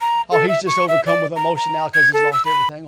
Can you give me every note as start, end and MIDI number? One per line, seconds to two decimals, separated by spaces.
0.01 0.21 82
0.32 0.46 69
0.48 0.60 76
0.67 0.85 85
0.88 1.01 76
1.06 1.27 74
1.36 1.55 82
1.56 1.82 82
1.94 2.12 92
2.14 2.31 69
2.33 2.45 88
2.45 2.67 83